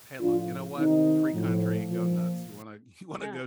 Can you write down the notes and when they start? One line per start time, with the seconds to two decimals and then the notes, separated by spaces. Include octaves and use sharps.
0.20 A2 F3 D4 F4
0.76 C3 D#3 C4 D#4
1.33 A2 F3
1.88 A#2 F3